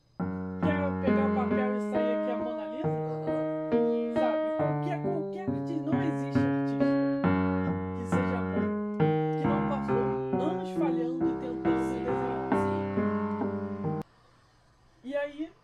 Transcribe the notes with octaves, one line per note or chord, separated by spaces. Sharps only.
F#2
F#2
G#3
G#3
D#4
D#4
D#3
D#4
A#3
D#4
D3
G3
C#3
C#3
C#3
C#4
F#2
F#2
F#2
G#3
D#3
C#2
C3
F#3
E3
C2
C2
C3
G2
G#3
G2
D#3